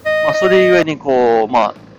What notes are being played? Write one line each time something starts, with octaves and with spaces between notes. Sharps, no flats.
D#5
D#5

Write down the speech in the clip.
まあ、それゆえにこう、まあ、